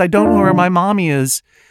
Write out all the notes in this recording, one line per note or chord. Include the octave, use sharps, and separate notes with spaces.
D#4
F2 D4 F4
C3 D#3 G3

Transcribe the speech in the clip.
I don't know where my mommy is,"